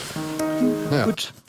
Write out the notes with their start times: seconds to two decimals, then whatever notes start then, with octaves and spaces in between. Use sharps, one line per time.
0.16 D#3
0.39 D#4
0.62 G#3
0.85 D#3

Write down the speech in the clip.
Naja. Gut.